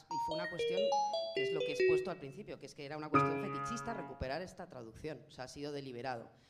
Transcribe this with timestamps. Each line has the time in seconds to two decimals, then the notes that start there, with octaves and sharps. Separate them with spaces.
0.11 A#5
0.31 D#5
0.44 A#6
0.59 A#4
0.77 C#5
0.92 G#5
1.13 E5
1.37 G4
1.60 B4
1.80 F#4
3.14 C#3 D#6 D7